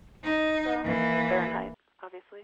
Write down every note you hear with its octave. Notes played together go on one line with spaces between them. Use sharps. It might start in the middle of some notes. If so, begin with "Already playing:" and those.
D#4
E3 A#3